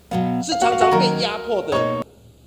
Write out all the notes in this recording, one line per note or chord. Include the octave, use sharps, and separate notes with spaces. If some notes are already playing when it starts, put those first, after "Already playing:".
B2 F#3 B3 F5
F5
F#4 F#5
F5
F#4 F#5
D#3 F#3 A#3 C#4 A#4 A#5
B2 A#3 D#4 C#5 C#6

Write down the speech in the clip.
是常常被压迫的，